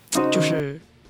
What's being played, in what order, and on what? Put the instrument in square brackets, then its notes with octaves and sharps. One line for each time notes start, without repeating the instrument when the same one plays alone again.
[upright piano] C#3 [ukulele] D#4 F#4 C5 D#5
[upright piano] D#3